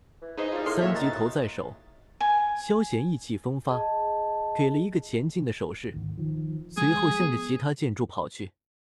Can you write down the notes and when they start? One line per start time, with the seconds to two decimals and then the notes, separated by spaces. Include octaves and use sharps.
0.22 E3
0.38 D#4 G#4 B4 C5 D#5
0.52 G3 F4
0.66 A2 A#3 E4 C6 F6
0.81 D#1 A#2 A3 F#4 C#5 E5
0.95 D#4 E5 F#6 A6
2.20 G#5
3.69 G#4 D#5 A5
5.94 D#1 G#1 D2
6.18 D#3 F3
6.77 F3 G#3 G#4
7.19 B3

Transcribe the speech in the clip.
三级头在手。萧贤意气风发，给了一个前进的手势，随后向着其他建筑跑去。